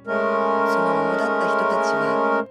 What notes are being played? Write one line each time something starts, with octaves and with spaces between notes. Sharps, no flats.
G#3 A3 C#4 A#4